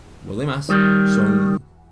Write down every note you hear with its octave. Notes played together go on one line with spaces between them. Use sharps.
D#3 G3